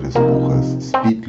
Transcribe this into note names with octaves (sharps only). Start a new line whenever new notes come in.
C3 F3 A#3 C4 D#4
C4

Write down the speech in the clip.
des Buches Speed